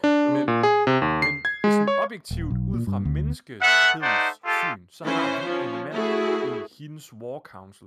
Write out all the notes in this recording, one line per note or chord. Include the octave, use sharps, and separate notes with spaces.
D4
A#2
G#4
C3
D#2
C7
G#6
G#3
C#5
D#1
B1
A#2
G2
D2
A3 B3 E5 F#5
A3 D#4 C5 D5 F#5
G#3 F4 G4 A4
D#3 E3 C#4 B4 C5
F3 C#4
A3 E4 F#4 G#4